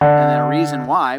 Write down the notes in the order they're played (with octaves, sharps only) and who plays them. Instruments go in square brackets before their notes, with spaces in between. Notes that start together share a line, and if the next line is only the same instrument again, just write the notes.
[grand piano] D3